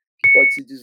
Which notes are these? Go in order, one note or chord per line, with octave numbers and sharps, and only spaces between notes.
C#7